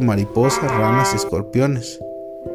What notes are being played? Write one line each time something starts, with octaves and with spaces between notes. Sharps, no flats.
E4
F#4
G3
A#3 G4
A#3
G3
G3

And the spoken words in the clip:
mariposas, ranas y escorpiones.